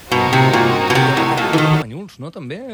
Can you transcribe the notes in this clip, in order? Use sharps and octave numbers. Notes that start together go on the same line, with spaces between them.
B2 C4 D#4 F#4 A#4
C3
A#2
B2
C3
A2
A#2 D#4 F#4 A4
E3
D#3